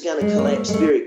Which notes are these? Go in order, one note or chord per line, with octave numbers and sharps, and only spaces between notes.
G#3
A#3
A3
G#3
A3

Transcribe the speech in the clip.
going to collapse very